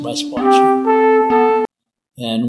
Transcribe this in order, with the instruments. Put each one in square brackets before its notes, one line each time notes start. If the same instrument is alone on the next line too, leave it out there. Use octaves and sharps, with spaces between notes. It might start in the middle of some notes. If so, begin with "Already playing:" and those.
Already playing: [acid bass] D4
B3
[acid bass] C4 [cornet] G4
[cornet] A4
[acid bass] B3 [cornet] A4